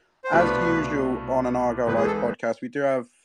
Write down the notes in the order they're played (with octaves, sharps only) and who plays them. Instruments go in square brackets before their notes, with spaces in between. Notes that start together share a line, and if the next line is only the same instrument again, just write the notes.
[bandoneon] C5
[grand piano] C2 B2 A3 D4 F4 [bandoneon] B4
[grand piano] G#1 G#2 E3 [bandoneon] B4
[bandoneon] G#4
A4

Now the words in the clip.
as usual on an Argyle Life podcast, we do have